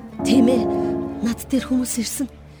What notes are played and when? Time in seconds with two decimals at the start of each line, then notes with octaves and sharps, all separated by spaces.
0.19 F#2 A2 E3 G#3 C#4 F4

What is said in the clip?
Тийм ээ. Над дээр хүмүүс ирсэн.